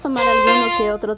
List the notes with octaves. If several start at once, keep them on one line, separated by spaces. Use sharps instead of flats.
C5
F4